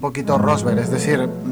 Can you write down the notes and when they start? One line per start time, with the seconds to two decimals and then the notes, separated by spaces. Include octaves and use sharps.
0.22 F2 G#2 F3 G#3
0.61 B2 F3 F#3 G#3 A3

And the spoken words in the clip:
poquito Rosberg. Es decir,